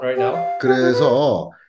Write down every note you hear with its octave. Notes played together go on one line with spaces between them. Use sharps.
G4
F5
G4
F4
B4